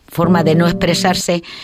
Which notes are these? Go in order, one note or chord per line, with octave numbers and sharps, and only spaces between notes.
A#2 F#3 G3